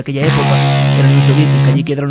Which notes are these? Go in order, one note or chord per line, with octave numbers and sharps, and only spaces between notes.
C#2 G2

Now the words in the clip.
aquella época de la Unión Soviética, allí quedaron